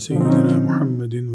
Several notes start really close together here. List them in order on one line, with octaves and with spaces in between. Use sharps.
D3 F3 C4 D#4 C#4